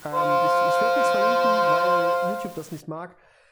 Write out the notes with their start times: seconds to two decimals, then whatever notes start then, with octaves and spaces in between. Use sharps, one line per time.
0.13 C5 F5